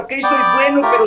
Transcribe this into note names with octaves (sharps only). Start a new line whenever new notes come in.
B3 D5 G5 D6
A3 F4 G4 A#4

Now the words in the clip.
ok, soy bueno, pero